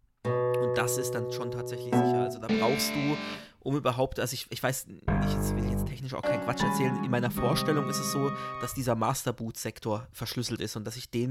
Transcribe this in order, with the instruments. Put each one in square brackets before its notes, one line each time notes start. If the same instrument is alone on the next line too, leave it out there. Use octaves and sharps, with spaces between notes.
[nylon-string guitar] B2
[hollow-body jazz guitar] B2 [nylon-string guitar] E5
[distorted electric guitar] D3 G3 [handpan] A3
[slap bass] G1
[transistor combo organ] F#3 C#4 [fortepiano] D4
[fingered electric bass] D#3 G3 G#3 [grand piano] G#5 B5 A6
[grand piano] C3 [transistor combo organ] D#5 C#6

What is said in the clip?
Und das ist dann schon tatsächlich sicher. Also da brauchst du, um überhaupt, also ich, ich weiß nicht, jetzt will ich jetzt technisch auch keinen Quatsch erzählen. In meiner Vorstellung ist es so, dass dieser Masterboot-Sektor verschlüsselt ist und dass ich den